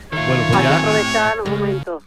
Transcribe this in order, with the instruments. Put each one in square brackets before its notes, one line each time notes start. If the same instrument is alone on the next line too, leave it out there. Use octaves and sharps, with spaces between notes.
[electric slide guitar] D#3 F4 [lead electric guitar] A4 E5 [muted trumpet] C#5
[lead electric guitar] F3 A#5 [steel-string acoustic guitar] C4 G4 G#5
[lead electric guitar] A2
[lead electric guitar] D2 C#3 [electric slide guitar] G#3 [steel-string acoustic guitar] A3